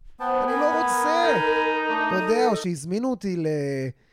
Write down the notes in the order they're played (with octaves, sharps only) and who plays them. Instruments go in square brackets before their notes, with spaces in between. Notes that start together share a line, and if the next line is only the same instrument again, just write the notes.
[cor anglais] B3 [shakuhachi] C5 [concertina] G5 A5
[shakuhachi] A#4 [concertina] G#5 B5
[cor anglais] B3
D#4
[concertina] A3 D4
[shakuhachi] A4 [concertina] D#5